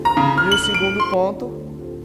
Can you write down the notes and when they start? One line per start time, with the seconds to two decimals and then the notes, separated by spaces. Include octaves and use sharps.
0.05 A#5
0.17 C#3
0.38 F6
0.52 F#7
0.74 D7
1.00 C6